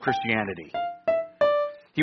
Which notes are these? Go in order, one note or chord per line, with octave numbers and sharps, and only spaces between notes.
G5
F5
E5
D5